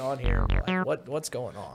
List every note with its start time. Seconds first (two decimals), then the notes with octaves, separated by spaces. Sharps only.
0.24 F#1
0.49 F#1
0.68 F#3